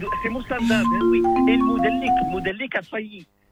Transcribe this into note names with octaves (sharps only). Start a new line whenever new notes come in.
C6
A#3
C6
F4
G5
C4
C#6
F5
F#5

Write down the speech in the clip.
c'est Moussanda, ben oui. Et le Moudellik, le Moudellik a failli.